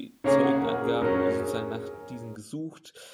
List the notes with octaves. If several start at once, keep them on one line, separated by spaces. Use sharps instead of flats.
C#3 A#3 C#4 G#4 C#5
F#5
A#4
G#4
F#2 F#3 C#4 A#4
C#5
G#4